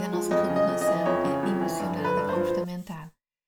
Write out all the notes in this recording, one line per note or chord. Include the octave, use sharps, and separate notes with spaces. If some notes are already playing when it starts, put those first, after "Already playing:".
Already playing: G#3
F3
F2 D#5
C#3
D#5
F2
D#5
E3
F2 C#5
C#3
F2
E3
G2
D3
B4
G2
C5
F3